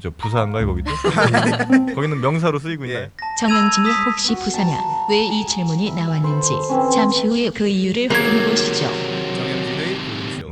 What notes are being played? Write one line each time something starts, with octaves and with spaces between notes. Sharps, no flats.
A#5
F5
C#2
C6
E3
A#2
A5
C4
A#6
D6
A5 A#6
B5 E6 G#6 D#7 F7
D#6 B6
F#4
A5 A#5
G#4
E5 B5
A4 C5 B5
E3 C4 C#4
C3 D#3 F#3 A#3 G#4 G#6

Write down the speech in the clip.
저 부사인가요? 거기도? 거기는 명사로 쓰이고 있나요? 예. 정영진이 혹시 부사냐 왜이 질문이 나왔는지 잠시 후에 그 이유를 확인해 보시죠. 정영진의 불금쇼로